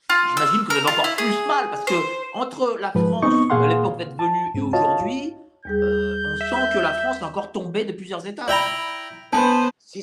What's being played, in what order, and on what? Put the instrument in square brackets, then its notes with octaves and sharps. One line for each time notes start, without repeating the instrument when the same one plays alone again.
[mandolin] F4
E6
A#4
F4
E4
G#4
C5
[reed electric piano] G#2 F3 B4
B3 C4 D#4 C#6
A#2 A#3 G#4 F5 F#5 C6
A5
G#2 C4
F4 F#4 C#5 D#5 F5 A5
[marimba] D#2 G3 G#4 [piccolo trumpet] G6
[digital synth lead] E5
[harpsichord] E4 G5 A#5 [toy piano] D5 B5
[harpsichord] B3 [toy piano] D4 G#5 A5 [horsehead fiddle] B4 C5